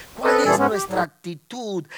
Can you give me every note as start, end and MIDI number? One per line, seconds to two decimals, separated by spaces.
0.24 0.44 60
0.24 0.44 69
0.24 0.44 71
0.24 0.44 75
0.45 0.55 46
0.45 0.55 52
0.45 0.55 55
0.45 0.55 68
0.45 0.55 69
0.58 0.67 44
0.58 0.67 56
0.58 0.67 59
0.58 0.67 61
0.72 0.85 67
0.89 1.01 45
0.89 1.01 54
0.89 1.01 55